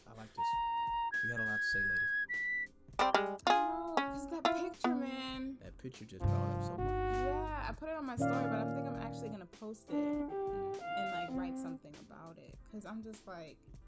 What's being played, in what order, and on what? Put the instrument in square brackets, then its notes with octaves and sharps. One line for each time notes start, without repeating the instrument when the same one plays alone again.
[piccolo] A#5
G#6
G#6
B6
[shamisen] G3 C4
G3 G#3
F4 G#4
C#4
E4 F4
B3
[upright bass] G2 C3 [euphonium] F3
[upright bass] G1 D#4 [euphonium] F#4
[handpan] A#2 D#3 C#4 D5 F5
[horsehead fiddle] D4
G4
F5
C4